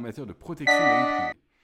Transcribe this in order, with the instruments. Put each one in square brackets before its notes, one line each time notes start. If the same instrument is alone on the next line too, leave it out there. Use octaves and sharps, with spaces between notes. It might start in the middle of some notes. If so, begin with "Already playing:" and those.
[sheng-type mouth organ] D4 D5 D#5 [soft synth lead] F#5 [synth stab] B6